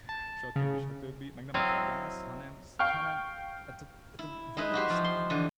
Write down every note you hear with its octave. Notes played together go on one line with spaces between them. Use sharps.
A5
C#3
F#3 C4 E4 D#5 F5
F5 G5 C#6 F6
E4
G#3 D#4 E4 B4
F#4 G4 C5
F3
C6
D3 E3